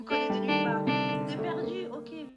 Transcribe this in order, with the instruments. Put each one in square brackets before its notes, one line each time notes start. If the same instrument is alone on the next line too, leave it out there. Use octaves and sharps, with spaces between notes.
[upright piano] A3 [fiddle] D4
[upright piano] G3
[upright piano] D#3 [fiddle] D4
[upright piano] D3
[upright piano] C3 [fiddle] D4
[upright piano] D3
A3
A#3